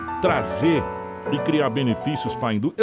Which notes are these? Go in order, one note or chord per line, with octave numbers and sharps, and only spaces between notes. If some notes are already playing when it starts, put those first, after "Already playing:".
Already playing: E2 E3 D6
A5
F#2 F#3 A3 E5
E6
D5
A4
B4
B2 F#3 A3 B4
D5
D5
B4
E5
F#5
A5
B2 A3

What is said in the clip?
trazer e criar benefícios para a indústria...